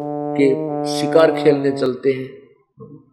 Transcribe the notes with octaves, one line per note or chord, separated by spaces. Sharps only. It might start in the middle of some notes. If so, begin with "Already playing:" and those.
Already playing: D3
D#3
D3
C#3